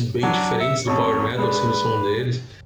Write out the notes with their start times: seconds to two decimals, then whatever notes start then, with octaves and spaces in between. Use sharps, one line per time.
0.23 F#3 D4
0.60 E5 C#7
0.87 A1 F2 C#5
1.38 G#3 D4 B4